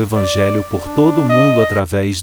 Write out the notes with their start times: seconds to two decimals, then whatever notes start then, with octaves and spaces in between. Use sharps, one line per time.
0.15 D5
0.86 D4
1.29 D#5